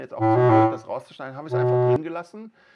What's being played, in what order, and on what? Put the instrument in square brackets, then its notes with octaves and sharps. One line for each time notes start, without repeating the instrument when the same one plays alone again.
[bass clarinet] A2
B2
A2
B2